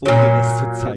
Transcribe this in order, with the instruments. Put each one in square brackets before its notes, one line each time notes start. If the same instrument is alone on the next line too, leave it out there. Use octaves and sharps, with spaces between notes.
[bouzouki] A#2 F#3